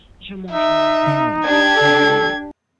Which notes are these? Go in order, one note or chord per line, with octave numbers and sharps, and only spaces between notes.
D#4 E5
D4 G4 G#6
A4